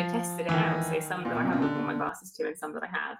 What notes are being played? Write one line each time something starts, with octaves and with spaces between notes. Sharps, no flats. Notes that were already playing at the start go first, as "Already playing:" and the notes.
Already playing: F3
E3
D#3
A#2
B2
C3
C#3
D3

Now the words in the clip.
of tested it out. So some that I haven't worn my glasses to, and some that I have.